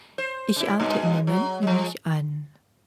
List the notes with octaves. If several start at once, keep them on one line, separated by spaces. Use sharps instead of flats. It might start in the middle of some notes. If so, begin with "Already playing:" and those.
C5
C#3 E4
G2 B2 G#3
F#3
F3 G#3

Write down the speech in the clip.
Ich ernte im Moment nämlich einen